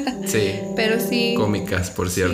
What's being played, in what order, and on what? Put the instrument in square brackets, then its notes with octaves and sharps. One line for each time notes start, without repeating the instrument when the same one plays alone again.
[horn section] E3 F#3 G3